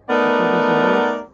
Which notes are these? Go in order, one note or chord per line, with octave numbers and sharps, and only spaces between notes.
A3 B3 D#4 A#4 D5 F#5